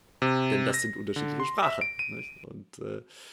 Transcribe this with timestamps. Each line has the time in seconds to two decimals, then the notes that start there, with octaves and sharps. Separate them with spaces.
0.22 C3
0.74 A#6
1.16 D3
1.40 C6
1.63 E5
1.81 D7
1.99 D#7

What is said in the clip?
denn das sind unterschiedliche Sprachen. Nicht? Und äh,